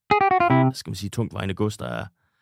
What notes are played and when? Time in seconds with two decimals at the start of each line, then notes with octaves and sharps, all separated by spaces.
0.11 G#4
0.21 G4
0.31 F#4
0.40 F4
0.50 C3 E4